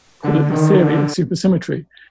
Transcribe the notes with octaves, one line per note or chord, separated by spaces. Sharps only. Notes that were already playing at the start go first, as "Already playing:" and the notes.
D3
D#3
D3